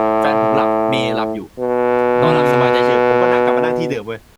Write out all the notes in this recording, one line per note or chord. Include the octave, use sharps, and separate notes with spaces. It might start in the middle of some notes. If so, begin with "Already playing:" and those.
Already playing: A2
B2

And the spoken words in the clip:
แฟนผมหลับเมย์หลับอยู่นอนหลับสบายใจเฉยผมก็นั่งกลับมานั่งที่เดิมเลย